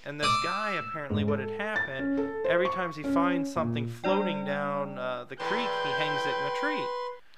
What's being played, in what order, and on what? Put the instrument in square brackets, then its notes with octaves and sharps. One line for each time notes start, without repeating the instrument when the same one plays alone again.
[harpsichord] D5 D#6 [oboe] E6
[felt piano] G#2
A4
A6
C#4
A4
C5
C#6
C#4
A#2
[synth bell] G3 D4 D5 G5
[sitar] E2 A2 [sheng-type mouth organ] B4 C6 [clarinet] G5 [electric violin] G6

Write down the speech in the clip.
And this guy, apparently, what had happened, every time he finds something floating down uh, the creek, he hangs it in the tree.